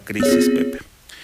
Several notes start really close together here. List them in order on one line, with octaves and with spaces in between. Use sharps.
B3 C#5 G#4 C4 F4